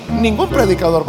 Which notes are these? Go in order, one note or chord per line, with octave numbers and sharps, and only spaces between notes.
D#2 A#3
A#2
C2 E4 G4 C#5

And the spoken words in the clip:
Ningún predicador